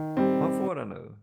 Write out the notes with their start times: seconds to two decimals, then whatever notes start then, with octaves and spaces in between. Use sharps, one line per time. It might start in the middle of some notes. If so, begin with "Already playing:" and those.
Already playing: D#3
0.17 G3 C4